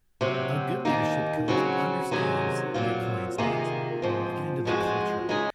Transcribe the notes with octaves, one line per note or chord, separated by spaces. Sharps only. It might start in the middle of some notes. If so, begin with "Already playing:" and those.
C3 F#3 C4 F#4
D#2 D#3 A#3 D#4
C#3 F#3 C4 F#4
C3 D#3 F#3 C#4 G#4
A#2 F#3 C4 F4
C3 D#3 A#3 F4 G#4
G#2 F3 C4
G#2 F3 G#3 C4 F#4
C#3 G#3 D#4 G#4